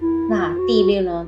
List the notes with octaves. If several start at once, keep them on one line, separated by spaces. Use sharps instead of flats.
E4
F4
F#4